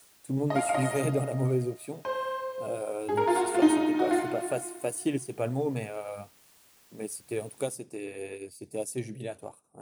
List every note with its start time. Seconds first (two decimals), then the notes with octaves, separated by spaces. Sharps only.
0.50 D#5
0.56 F5
0.69 F5
0.74 D#5
2.05 C5
3.09 G#4
3.17 A#4
3.27 F4
3.36 F#4
3.54 F4
3.62 D#4
3.77 D#4
3.99 F#4
4.11 F4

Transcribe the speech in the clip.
tout le monde me suivait dans la mauvaise option. Euh, donc c'est sûr que c'était pas, c'était pas facile, c'est pas le mot, mais euh, mais c'était en tout cas c'était c'était assez jubilatoire.